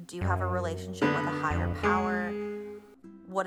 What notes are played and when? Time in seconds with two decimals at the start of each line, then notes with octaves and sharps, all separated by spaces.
0.21 F#2
1.02 D3 B3
1.51 F2
1.83 G#3 G#4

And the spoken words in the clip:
do have a relationship with a higher power, what